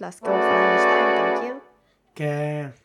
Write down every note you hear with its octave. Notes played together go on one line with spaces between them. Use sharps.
A3 C#4 F#4 G#4 B4 D5